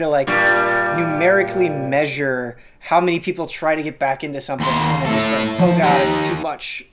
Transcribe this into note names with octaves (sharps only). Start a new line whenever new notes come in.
G2 A#2 G3
D#2 C6
A3 E4
F3
D#3 G4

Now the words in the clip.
to like numerically measure how many people try to get back into something and they're just like, "Oh god, it's too much,"